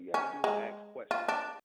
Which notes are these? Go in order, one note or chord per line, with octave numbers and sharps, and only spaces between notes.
C#4
G#3
F4
D4